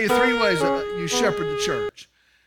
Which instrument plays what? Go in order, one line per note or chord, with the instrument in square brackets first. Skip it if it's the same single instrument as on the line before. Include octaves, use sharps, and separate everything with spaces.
[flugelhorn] B3 [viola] A#4
[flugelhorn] C#4 [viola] G#4
[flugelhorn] B3 [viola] G#4